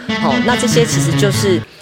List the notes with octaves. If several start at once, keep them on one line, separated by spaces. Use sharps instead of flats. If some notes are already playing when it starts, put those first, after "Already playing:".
A3
B3
A3
D#3
C#3
C#3
A2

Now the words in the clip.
好，那这些其实就是